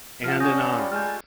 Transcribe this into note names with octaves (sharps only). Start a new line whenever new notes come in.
F3 F#5 F6
C#4 F#4 D5 A5 D#6 G6 A#6
G3 F4
G#3 A3 F6 G6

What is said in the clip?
and in honor.